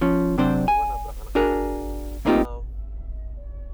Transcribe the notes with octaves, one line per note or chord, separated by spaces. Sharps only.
F3 C#4
C3 F#3 C4 D4 C5
G#5
D4 F#4 G#4 A#4
A3 A#3 C4 D#4 F4 G4